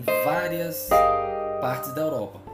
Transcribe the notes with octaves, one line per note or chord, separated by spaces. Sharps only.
C5 D#5
G4 G#4 A#4 D#5 F5 G5